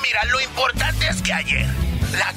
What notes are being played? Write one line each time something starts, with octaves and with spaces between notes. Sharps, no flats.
D2
G#1
F#3 E4
C2 G#2
C#2 F3
A#2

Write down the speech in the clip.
mira, lo importante es que ayer la